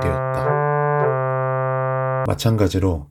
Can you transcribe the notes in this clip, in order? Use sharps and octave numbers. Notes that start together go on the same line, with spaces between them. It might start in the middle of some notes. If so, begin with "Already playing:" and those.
Already playing: C3
D3
C3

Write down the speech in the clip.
되었다. 마찬가지로